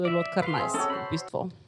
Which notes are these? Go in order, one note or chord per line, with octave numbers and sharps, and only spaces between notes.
D5 E5
B4 F5 C6
G#3 C4 E5
C#4 F#4 A4 C#5 A5
C5 B5